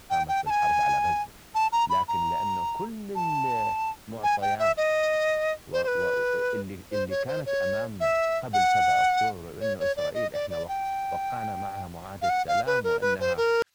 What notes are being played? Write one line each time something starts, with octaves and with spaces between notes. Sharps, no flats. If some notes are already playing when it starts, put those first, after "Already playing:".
G5
G5
A5
G#5
A5
A#5
B5
A#5
A5
G#5
G5
E5
D#5
C5
C5
B4
C5
C#5
C5
C#5
E5
F#5
C#5
C#5
D5
D#5
D5
D5
G5
F5
F#5
F5
B4
A#4
B4
C5
A#4